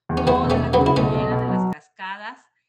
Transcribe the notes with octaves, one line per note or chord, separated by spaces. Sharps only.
E2
C#4
E2 B3 E4
E1
A3 C#4
E1
F#3 B3
C#3
E4
B1 A3 C#4
B1
B2
F#3